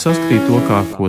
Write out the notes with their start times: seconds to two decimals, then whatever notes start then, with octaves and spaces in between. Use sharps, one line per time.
0.09 E3
0.33 C#4
0.57 E3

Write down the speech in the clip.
saskatīt to kā ko